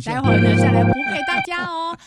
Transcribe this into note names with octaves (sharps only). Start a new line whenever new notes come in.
G#2 F3 A#3 G5